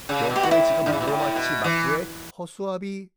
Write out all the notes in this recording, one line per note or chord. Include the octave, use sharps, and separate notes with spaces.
C#3
B2
G4
F#4
A2 E4
D3
C#3
B2
A2
B2
E3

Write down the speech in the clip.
교토에 지금 무로마치 막부에 허수아비